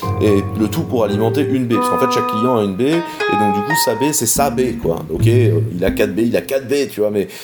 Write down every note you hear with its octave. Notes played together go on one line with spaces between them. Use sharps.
F#1 G#2 C6 D7
C#6
A2 G4
B3 D#6
D#4
G#4
A#5
C#2 A#3
D#2
A2 A3
C4